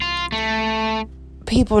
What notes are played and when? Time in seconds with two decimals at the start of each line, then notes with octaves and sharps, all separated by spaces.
0.01 F4
0.32 A3